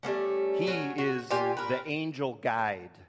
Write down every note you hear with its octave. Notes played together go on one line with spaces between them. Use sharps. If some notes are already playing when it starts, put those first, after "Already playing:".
G3 A3 A#3 C#4
F#3 C#4
F#4
A#2 F4 G4 G#5
A#4 B4